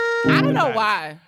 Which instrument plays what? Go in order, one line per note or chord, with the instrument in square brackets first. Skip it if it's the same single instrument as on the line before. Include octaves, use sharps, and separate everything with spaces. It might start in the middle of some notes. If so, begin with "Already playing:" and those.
Already playing: [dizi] A#4
[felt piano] C3 D#3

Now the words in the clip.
I don't know why.